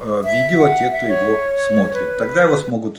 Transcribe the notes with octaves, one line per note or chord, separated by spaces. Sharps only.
E5
F#5
E5
C#5
B4